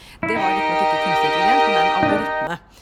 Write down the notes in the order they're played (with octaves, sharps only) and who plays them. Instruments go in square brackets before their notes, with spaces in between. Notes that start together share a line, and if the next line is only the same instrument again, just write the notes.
[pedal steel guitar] E4
[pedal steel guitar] D#4 [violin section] G4 A#4 D#5 G5
[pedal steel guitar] D#4
D4
D#4